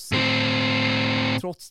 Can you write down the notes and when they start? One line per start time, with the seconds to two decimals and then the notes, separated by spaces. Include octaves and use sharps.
0.12 A2 C4